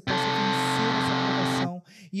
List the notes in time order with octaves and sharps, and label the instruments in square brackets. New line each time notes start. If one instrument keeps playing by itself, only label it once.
[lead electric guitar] C3 A4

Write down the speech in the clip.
possa vencer essa provação. E